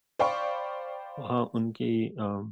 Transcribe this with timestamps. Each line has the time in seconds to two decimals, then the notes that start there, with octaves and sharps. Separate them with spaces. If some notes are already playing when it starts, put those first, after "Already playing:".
0.19 C5 D5 F5 G5 B5 C#6